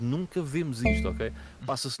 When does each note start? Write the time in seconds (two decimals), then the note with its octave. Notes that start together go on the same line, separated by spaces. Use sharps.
0.85 C#2 F3 A3 C7 D7